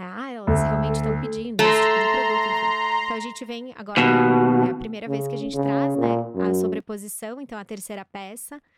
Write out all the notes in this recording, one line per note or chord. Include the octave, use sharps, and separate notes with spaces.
D2 A4
A3 A#5 C6
D#2 B2
C#3
C#3
A#2
F#2